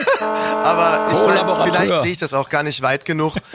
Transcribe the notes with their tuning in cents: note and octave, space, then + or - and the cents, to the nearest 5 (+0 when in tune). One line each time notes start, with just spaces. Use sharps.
A3 -30 D4 +45 B4 -45